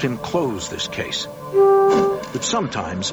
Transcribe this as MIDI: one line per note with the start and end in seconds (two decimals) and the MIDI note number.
1.53 2.12 67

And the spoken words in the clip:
him close this case. But sometimes